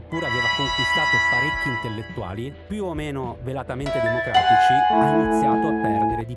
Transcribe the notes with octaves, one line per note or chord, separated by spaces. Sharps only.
C#4 E4 B5
E4
A6
F#5 G#5 C6
A3 E4